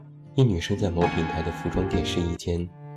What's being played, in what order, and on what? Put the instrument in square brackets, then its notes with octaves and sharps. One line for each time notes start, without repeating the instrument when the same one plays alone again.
[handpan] E3 A#3 C4
[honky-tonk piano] D#2 G#5 C#7 [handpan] C#4
[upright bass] D3 C#4 [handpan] F4 G4
[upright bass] E2 G#2 [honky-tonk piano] A#3 [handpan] D4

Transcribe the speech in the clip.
一女生在某平台的服装店试衣间。